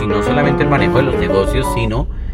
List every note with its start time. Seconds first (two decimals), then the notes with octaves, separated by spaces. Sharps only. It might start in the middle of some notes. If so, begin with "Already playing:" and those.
Already playing: G#2 D6
0.10 G#3
0.26 B3
0.44 F3
0.61 D3
0.78 F3
0.95 G#2
1.13 G#3
1.29 D4
1.47 D4
1.63 F#3 B5